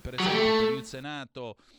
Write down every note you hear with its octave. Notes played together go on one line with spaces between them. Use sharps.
F#3
G4
A3